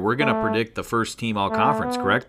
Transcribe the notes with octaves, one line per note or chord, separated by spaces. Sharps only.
A3
A3
B3